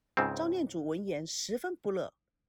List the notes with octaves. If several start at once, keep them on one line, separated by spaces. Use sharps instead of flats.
C#2 G#2 C#3 C4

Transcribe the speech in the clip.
赵念祖闻言十分不乐。